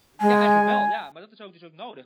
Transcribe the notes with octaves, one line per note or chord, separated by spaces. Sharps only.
G#3 G#5